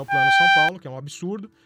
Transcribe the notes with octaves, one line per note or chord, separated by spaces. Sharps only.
G5